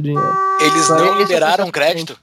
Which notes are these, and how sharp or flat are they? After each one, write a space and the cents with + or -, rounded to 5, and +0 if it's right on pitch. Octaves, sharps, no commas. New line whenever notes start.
G4 -30